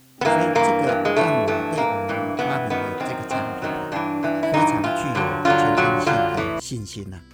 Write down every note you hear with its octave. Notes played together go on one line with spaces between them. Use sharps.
B3
G2 E3 A#3
G2 E3 A#3
G2 E3
G#3
G2 E3 A3
G2 E3 A3
G2 E3 A#3
G2 E3
G2 E3 B3
F#2 D#3 F#3 B3
F#2 D#3 F#3 C4
F#2 D#3 F#3 C4
F#2 D#3 F#3
G2 E3 D4
G2 E3
E4
G2 E3 D#4
G2 E3 F4
G2 D3 F#3
G2 D3 F#3 F4
G2 D3 F#3
G2 D3 F#3 F4
A2 E3